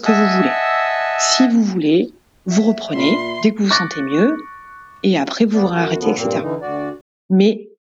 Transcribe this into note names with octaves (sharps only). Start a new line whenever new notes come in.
D#5 E5 F#5 G#5 A5 E6
F#3 E5
A#2 E5 B5 C6 F6
C#6 D6 F#6 A6 A#6
D2 B3 D5
F#2 F#4
A#2 D3 F3 B3
G2 A#2 A#3 C4
D3 E3 D#4
D2 F#4 D5